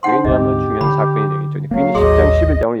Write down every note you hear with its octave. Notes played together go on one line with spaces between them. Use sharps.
D#4 C5 F#5 C6
D2 G#2 C4 G4 D#5
D3 B5
F#3 A#3 F5
A1 D#2 G#4 D#5 C6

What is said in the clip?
그게 이제 아마 중요한 사건이 되겠죠. 그게 이제 10장, 11장으로